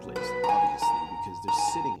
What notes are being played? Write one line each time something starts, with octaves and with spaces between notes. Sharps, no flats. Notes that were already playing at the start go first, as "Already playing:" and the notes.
Already playing: A#2 F#3 B3
B4
A#5
G#5
A#5
A#5
G#5
A#5